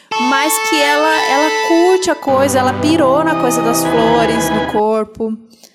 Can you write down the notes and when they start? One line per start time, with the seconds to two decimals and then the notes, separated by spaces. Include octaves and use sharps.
0.12 A4 C#6
0.78 F#5
1.10 A5 B5
2.28 G2 B2
2.77 C3 E3
3.27 D#5
3.85 D#2 B4 G#5